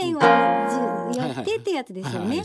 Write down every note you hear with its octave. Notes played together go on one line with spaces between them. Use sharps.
F2 F3 A#3 C#4 F4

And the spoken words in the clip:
1000割る10やってってやつですよね。